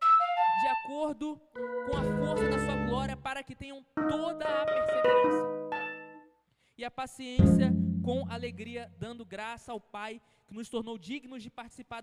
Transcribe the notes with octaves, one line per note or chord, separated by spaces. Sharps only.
E6
F5
A5
A#3 B4
G#1 E2 G#2
C#2 G2 A4
D#4
D#5
D#5
D#5
B4
D#4
A5
F#2 F3 G#3